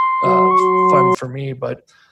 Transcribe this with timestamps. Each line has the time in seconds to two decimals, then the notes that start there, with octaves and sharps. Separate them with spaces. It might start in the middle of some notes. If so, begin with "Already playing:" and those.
Already playing: C6
0.25 F#3
0.51 C#6
0.59 F#3 C6